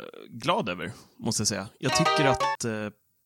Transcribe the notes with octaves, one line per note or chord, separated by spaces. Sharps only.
D#4 F#4
G4 A#4 D#5 G5
C#5 A5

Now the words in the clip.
glad över, måste jag säga. Jag tycker att eh,